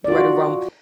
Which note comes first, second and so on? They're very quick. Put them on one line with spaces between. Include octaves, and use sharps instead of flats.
D5 F4 F#4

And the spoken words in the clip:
говорю вам.